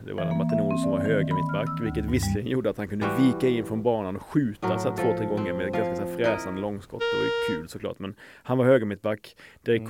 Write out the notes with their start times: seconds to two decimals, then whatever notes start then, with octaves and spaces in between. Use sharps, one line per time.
0.18 E3
0.31 A#3
0.49 E5
0.71 C4
0.83 D5
1.06 D#3
1.31 B5
1.49 F6
1.67 E6
1.86 D2
2.08 G2
2.23 G3
3.01 E3 G3 F#4
4.62 A2 F#3 A#4
4.98 F3 A4
5.37 C4
5.73 F3 F5
6.24 E4 A#4 D#5
7.01 A#4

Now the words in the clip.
Det var Martin Olsson var höger mittback, vilket visserligen gjorde att han kunde vika in från banan och skjuta så här, två, tre gånger med ganska så här, fräsande långskott. Det var ju kul såklart, men han var höger mittback, Derek Mm.